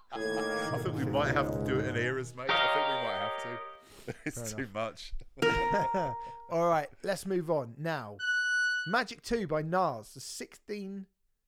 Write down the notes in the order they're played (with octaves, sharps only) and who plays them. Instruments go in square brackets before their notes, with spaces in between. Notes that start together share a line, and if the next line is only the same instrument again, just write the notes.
[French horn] A2 [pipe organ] D#3 A#3 G#6 [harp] G#4
[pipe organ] G#2 [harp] B2 D#3 [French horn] A#3
[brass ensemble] C#2
[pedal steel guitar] G4 A#4 C#5 D#5 F5
[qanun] A#4
[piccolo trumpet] F#6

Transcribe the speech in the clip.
I think we might have to do it in eras, mate. I think we might have to. it's Fair too much. All right, let's move on now. Magic 2 by Nas, the 16,